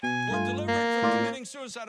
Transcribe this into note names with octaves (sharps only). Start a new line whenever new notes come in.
B2 G#5
G2 A3 F4
A#3
A2 F4 D5